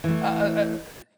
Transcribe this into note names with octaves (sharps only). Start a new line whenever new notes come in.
E3 A3